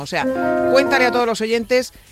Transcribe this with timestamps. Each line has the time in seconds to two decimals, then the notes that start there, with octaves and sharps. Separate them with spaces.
0.21 C4
0.35 F4
0.42 D#4
0.64 F4
0.86 A#4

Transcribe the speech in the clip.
O sea, cuéntale a todos los oyentes